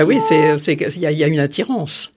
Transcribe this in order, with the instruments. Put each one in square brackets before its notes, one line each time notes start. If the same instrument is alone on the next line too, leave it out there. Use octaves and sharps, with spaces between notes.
[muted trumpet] A4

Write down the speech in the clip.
Ah oui, c'est il y a, y a, une attirance.